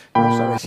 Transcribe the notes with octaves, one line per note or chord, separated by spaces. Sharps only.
A#2 A#3 G5 B5